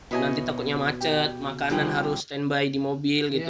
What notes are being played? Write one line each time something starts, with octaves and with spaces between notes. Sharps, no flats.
B2 E4 B4 C#5 D#5 G#5
G4
C2 F3 G4 G#4 C5 G5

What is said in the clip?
nanti takutnya macet makanan harus standby di mobil gitu.